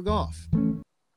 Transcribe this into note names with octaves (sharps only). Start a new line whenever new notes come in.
E2
E3 A3 C#4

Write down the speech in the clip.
Goff?